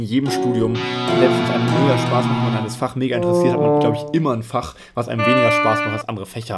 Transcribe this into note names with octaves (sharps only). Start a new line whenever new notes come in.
F#3 C#4
B2
F3 A3 A#3 F4
E3 G#3 D#4 G5
A#2
F3
D3
D4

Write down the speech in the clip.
jedem Studium, selbst wenn es einem mega Spaß macht und wenn einem das Fach mega interessiert, hat man, glaube ich, immer ein Fach, was einem weniger Spaß macht als andere Fächer.